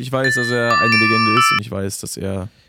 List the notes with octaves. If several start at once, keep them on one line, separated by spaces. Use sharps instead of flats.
A6
D6
D7
E6